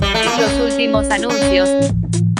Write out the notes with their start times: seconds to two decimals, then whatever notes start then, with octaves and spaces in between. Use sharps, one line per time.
0.02 G3
0.14 A3
0.26 A#3
0.38 C#4
1.29 C#4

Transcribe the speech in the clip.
Los últimos anuncios